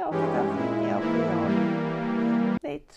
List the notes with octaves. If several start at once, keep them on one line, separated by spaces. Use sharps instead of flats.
G2 E3 G#3 C#4 G4
A#2 G#3 E4
G#2 E3 A#3 E4
E3 G3 A#3